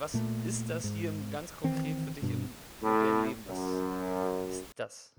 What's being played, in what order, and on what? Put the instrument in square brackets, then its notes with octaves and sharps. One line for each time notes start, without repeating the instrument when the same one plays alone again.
[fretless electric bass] A#2 A3
G#2
D#3 E3 C4
G2 B2 D4
[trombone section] A2
F#2